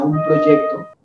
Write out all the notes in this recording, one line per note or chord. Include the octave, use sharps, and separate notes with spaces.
D#5